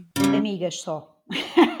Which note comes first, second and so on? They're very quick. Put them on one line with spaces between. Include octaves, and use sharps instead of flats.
C#3 G3 E2